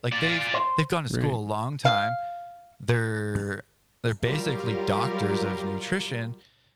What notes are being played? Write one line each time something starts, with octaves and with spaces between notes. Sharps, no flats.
F4 D5
C5
F5
F#3 G3 F4 G4 A#4 F5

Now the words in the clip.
like they've they've gone to school right. a long time they're they're basically doctors of nutrition